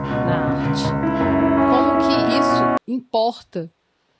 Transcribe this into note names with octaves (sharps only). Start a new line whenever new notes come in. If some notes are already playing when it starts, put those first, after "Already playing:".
Already playing: C#2
B2
C#2
C#2
C#2
C#2
E4
F#2
E4
C#4
E4
E4
B2
C#4
B2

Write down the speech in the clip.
na arte. Como que isso importa